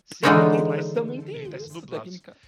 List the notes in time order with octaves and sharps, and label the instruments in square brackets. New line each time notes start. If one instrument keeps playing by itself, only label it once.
[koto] D3 E3 G#3 D#4 F4 C#5